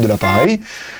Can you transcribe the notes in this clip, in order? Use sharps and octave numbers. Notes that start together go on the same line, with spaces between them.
F4